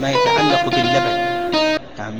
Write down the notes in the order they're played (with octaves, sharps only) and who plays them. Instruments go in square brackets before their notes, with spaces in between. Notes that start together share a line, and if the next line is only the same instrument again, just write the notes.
[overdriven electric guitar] B4
A#4
G#4
F4
F4
F4
D#4